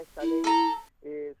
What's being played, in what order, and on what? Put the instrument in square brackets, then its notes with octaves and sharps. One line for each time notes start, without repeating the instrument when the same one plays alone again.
[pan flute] E4
[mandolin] A4 A#5